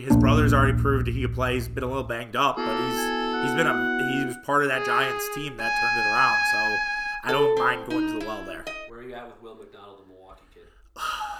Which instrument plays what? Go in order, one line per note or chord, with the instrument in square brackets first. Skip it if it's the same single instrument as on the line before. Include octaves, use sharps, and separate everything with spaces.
[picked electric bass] D1 A#1 A#3 D4
[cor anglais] A#3 [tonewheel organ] B3 E4 F#4 [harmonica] A4
[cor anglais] G#5
F#5
[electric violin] G#4
G#5
[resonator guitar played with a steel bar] A4
C4
D#4
E4
D#5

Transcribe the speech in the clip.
His brother's already proved he could play. He's been a little banged up, but he's he's been a he was part of that Giants team that turned it around. So I don't mind going to the well there. Where are you at with Will McDonald, the Milwaukee kid?